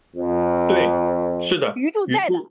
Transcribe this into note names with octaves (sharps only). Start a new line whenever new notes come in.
F2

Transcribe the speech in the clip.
对，是的，鱼鱼柱在的，